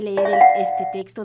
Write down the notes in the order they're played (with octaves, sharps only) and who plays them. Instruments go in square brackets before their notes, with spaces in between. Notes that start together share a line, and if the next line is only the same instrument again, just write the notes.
[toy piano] D5
E5
F5
F#5